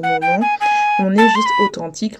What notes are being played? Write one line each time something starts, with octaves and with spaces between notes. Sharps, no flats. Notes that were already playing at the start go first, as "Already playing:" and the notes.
F#5
G5
G#5
G#5
A5
C6
B5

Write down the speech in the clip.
moment. On est juste authentique,